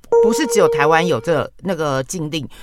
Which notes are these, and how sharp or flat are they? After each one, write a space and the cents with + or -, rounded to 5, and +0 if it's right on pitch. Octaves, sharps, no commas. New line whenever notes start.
A#4 +0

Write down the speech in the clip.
不是只有台湾有这那个禁令，